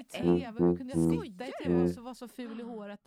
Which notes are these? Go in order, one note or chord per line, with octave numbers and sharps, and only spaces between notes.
F2
F2
E2
F2